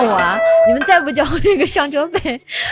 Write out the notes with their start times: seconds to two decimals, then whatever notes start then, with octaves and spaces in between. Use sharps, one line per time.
0.19 E5
0.81 G6